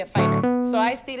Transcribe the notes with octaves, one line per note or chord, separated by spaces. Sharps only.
A2 D3 F#3 A3 C#6
B3